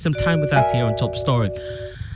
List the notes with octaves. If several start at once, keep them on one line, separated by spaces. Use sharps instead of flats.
F#4 D5
A#4 E5 G#5